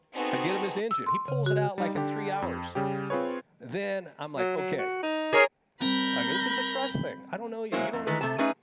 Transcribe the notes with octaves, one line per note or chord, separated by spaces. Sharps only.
B3 C4 D#4 F#4 G#4 A4
E6
C6
C#3
F#4
G3 D#4
D3 D4 G4
F2
C#3 G3 G4
C4 F4 G#4 B4 C#5
F#3
F#3
F#4
D#4
G#4 A#4 C#5
G3 C4 A#4 B5 G6
F#3 G#3 A#3 E4 C5
F2 A2
D#3 E3 G#3 B4
C3 A3 A4 A5
A3 C#4 D#4 G#4 B4